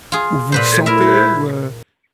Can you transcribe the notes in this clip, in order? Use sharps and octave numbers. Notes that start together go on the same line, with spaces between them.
F4 G#4
A#2 B4 C5
E4 A#4 E5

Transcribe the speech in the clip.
Ou vous le sentez euh?